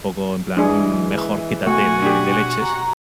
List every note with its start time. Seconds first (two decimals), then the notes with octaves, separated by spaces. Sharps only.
0.57 E3 G#3 D4 G#4
1.66 B2 A3 F#4 G#5
2.02 D4 G4
2.61 A#5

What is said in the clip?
poco en plan, "Mm, mejor quítate de, de leches,